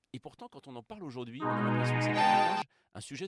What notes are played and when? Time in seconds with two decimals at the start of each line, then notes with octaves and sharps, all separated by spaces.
1.40 B2 G#3 D#4
2.15 G5 A5